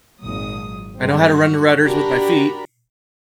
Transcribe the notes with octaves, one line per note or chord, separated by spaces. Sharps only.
G#1 A#2 F#3 D#6
G2 D3 F#3 G#3 C4
F#4
D4 F#4 G4 A#4 A#5 B5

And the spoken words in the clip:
I know how to run the rudders with my feet.